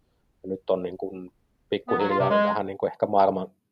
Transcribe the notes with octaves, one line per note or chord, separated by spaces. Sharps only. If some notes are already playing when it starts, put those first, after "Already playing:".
B3
F#3
F4
C3
G#3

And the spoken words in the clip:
Ja nyt on niin kuin pikkuhiljaa vähän niin kuin ehkä maailman